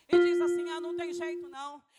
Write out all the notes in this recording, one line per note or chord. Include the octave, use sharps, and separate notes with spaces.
F4